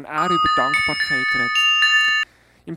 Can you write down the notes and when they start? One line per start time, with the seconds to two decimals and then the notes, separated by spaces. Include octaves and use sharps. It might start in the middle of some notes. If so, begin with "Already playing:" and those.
0.18 D#6
0.46 A6
0.74 C#7
1.00 A6
1.29 A6
1.55 F7
1.82 A6